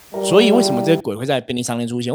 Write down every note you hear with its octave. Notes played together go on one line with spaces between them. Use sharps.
G3 G4 A#4
F4 G#4
E4 G4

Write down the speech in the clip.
所以为什么这个鬼会在便利商店出现？